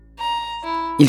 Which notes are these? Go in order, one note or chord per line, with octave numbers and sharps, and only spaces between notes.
A#5
E4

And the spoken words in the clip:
Il